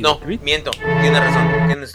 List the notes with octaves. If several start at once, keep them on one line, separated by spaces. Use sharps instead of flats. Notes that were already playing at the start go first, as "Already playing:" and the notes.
C#3 E3 A4